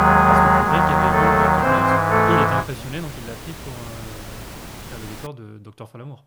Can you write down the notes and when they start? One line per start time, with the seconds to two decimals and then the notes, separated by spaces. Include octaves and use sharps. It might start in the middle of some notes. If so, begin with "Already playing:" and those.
Already playing: D#2 D#3 F#3 G#3 G#4
0.63 D#2 D#3 F#3
1.11 A3 A4
1.60 G#2 E3 C4 C5
2.09 A3 A4